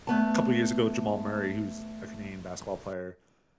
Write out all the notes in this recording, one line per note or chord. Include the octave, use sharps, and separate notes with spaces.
A3 B3 A5